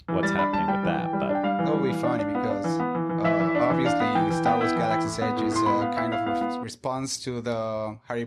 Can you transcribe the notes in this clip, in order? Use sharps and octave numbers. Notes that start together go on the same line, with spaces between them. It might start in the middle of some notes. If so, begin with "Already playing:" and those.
E3
G3 A6
D4 B5
G3 A5
G3 G5
E3
E3
G3
D4
G5
G3 F5
E3
G3
E3
D4
D4
B3
D4
E3
B3
E3
E3
E3 E5
E3
D4
E3
D4 F5
B3
E3 G5
E3
B3 G5
E4
E3
E4
A2
B3
A2
A2 C6
B3 B5
B3 F5
E4 E5
E4 F5
B3 F5
B3